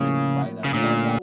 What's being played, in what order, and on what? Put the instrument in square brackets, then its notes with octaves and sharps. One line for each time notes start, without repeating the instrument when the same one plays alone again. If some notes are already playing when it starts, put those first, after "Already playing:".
Already playing: [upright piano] A2 F3 A#3 C#4 E4 [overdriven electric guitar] C#3
[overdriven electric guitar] C#3
[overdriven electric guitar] A#2 [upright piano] D3 A3 C#4 F4